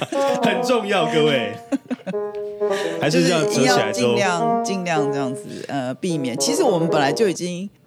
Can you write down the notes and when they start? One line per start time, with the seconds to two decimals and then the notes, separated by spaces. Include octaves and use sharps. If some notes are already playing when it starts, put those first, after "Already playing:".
0.15 C#4
0.29 B3
0.41 A#3
0.55 B3
1.01 A#3
2.14 G#3
2.61 G#3
2.70 G3
2.84 E3
3.42 G#3
3.55 G3
3.68 G3
4.12 G#3
4.25 G#3
4.40 A#3
4.96 G#3
6.10 E3
6.38 C#3
6.47 D#3
6.57 E3
6.67 G3
6.80 E3
6.90 G#3
6.94 G3
7.08 A#2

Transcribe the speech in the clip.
很重要，各位。还就是是这样折起来尽，量尽量这样子呃避免。其实我们本来就已经